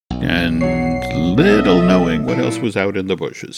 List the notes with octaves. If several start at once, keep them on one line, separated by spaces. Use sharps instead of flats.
B1
F#3 D4 C#5 C7
B3 A4 D#5 E5
A#2 E4 A4